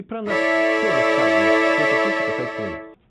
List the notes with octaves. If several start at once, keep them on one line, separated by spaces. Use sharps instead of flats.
E4 A4 C#5 D5 E5